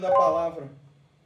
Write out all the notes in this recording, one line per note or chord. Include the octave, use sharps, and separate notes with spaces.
C#5 G5 C6